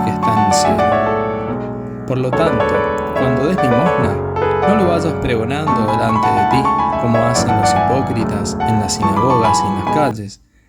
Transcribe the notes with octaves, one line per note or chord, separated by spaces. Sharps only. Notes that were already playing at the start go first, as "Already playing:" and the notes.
Already playing: F#2 D3 F#3 A3 F#5 A5
A5 C#6
F#5 A5
D5 F#5
B1 A2 G#3 E5 G#5
D5 F#5
C#5 E5
A4
B1 B2 G#3
E1 D2 D3 G#3 A4 C#5
B4 D5
A4 C#5
B4 D5
D2 C#3 G#3 C#5 E5
D5 F#5
B4 D5
A4 C#5
F#1 F#2 C#3 F#3
A4
G#4 B4
D5 F#5
F#2 C#3 G#3
B1 B2 A3 A5 C#6
G#5 B5
C#6
B5
F#5 A5
F#5 A5
D2 C#3 G#3 G#5 B5
A5 C#6
G#5 B5
E5 G#5
C#5 E5
G#1 F#2 E3 A3 D5 F#5
F#5 A5
D5 F#5
E5 G#5
E1 D2 C#3 F#3 A3
F#5 A5
F#2 E3 G#3 A5 C#6
B5 D6
A5 C#6
G#5 B5
B2 G#3 G#5 B5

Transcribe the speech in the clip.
que está en el cielo. Por lo tanto, cuando des limosna, no lo vayas pregonando delante de ti, como hacen los hipócritas en las sinagogas y en las calles,